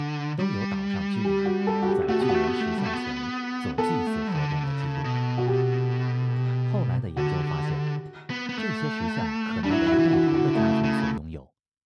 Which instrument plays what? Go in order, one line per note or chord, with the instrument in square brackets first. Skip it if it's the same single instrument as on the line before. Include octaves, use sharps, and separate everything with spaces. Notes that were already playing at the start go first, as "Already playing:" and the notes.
Already playing: [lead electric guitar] D3
G3
[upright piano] G4
F#4
A4
F#4
G4
[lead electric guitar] A3 [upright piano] F#4
[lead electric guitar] B3 [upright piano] G4
[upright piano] F#4
[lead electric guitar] A3
B3
A3
G3
A3
B3
[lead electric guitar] B3 [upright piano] A4
[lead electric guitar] A3
D3
C#3
B2
[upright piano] F#4
G4
[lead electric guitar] D3 [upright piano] F#4
[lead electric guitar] B3
B3
A3
[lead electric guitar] G3 [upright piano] D4
[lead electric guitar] F#3 [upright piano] E4
[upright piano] E4
F#4
[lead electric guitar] E3
[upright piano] F#4
[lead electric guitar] D3
[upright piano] F#4
[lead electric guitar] C#3 [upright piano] A3
[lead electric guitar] C#3